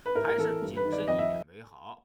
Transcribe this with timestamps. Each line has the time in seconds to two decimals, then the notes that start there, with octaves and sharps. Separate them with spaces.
0.06 B4
0.15 A2 A#4
0.28 A#4
0.38 E3 A4
0.62 G2
0.77 B4
0.85 D#3
0.93 D5
1.07 F2 D#5
1.19 E5